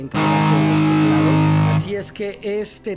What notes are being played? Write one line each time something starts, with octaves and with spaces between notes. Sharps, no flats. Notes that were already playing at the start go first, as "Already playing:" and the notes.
G#2 D#3